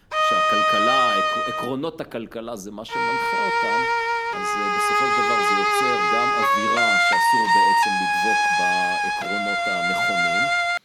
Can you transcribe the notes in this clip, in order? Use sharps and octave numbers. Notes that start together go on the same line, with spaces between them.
D#5
A#4
G#4
C#5
F5
A#5
A#5
G#5
F5